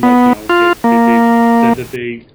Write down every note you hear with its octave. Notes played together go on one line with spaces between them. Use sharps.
B3
F4
A#3